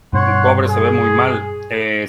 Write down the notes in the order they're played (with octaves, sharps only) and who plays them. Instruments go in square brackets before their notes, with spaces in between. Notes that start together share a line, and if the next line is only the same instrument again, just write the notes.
[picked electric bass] G2 B2 [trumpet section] C#5 F#5 C6
[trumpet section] G#4